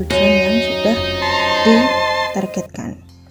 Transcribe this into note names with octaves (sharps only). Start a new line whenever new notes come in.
F#2 D#4
C5 D#5 A5 C6